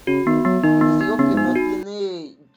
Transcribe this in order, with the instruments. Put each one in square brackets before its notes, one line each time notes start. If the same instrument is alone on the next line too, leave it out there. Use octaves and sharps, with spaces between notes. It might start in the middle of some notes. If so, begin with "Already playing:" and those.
[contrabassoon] C#3 [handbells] F#4
[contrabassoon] D#3 [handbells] B3
[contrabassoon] F#3 [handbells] B3
[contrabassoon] D#3 [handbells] D#4
[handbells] B3
D#4
[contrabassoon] C#3 [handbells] B3
[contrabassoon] G#2 [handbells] D#4
[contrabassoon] B2
[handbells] F#4